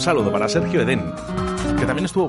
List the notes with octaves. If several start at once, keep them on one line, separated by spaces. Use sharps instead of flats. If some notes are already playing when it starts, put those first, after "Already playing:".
Already playing: C3
G#3
F2
D#4
F#3
D4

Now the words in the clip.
saludo para Sergio Eden, que también estuvo